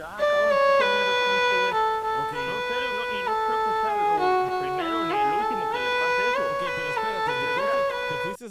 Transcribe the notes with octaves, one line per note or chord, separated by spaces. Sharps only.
D5
C#5
B4
A4
A4
B4
A4
G#4
F#4
F#4
E4
G#4
A4
B4
C#5
B4
A4
B4
C#5
B4